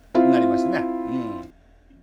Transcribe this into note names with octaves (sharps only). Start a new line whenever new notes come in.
C4 E4 F4